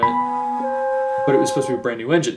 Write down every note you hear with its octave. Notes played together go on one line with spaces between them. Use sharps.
B3 G#5 B5
C5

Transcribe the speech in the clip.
it, but it was supposed to be a brand new engine.